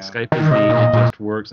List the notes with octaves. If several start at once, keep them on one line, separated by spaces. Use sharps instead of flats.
D#3
C3 D#5
A#2
A#2